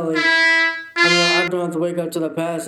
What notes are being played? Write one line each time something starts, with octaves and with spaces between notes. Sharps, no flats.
E4
F4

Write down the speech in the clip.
Like, I'm not, I don't have to wake up to the past.